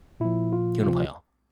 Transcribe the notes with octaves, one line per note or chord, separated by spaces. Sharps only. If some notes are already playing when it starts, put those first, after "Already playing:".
A#2 F3 E4
F4
C3 F3 F4